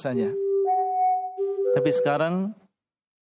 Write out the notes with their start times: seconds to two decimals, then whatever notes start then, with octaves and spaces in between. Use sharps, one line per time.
0.13 G4
0.66 F#5
1.38 G4
1.64 B4